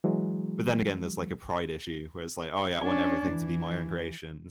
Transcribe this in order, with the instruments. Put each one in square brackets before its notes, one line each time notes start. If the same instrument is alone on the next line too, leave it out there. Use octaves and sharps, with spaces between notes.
[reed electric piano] E3 F#3 G#3
[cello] C#4 D4
E3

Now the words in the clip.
But then again, there's like a pride issue where it's like, oh yeah, I want everything to be my own creation.